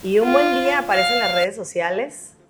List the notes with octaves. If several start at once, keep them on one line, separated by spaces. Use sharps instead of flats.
F4
F5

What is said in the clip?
Y un buen día aparece en las redes sociales